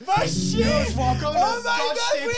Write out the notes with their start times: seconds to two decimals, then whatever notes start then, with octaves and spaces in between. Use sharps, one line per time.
0.16 C#3 E3
0.35 C#3 F#3
0.54 D#2 A3
0.73 D#2 G#3
0.92 C3